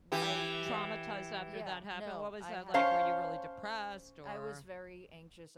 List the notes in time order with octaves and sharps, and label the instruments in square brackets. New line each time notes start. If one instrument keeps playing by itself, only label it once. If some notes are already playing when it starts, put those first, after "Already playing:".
[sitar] E3 G4
[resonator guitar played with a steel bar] C#4 C5 C#5 F5 A5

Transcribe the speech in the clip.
I yeah. traumatized after Yeah, that happened. no, what was I that had- like? Were you really depressed? Or I was very anxious.